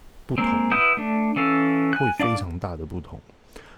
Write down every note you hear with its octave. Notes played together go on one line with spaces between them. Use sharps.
G#3 A#3 C4
E4 B4 F#5 D#6 G6
A3 D4
E3 C#4 A4 F5
G#5 F#6
D4 D5 F5 D6